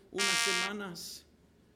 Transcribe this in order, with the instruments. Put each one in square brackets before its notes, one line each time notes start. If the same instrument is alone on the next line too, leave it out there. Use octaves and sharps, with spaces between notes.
[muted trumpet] A#3